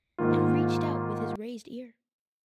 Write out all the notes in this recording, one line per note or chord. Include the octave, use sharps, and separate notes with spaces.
G#2 D#3 A#3 F4